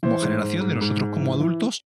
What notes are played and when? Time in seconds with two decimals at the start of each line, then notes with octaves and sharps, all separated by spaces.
0.03 E3 C5
0.22 G#2
0.42 G#2
0.61 G#2
0.81 G#2
1.01 G#2
1.20 E3
1.40 E3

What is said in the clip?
Como generación, de nosotros como adultos,